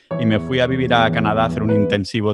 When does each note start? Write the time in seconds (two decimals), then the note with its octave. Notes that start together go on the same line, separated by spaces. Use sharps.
0.11 E3 C#5
0.31 E2
0.50 E2
0.70 E2
0.90 E2
1.09 E3
1.30 E2
1.49 E3
1.68 E2 B4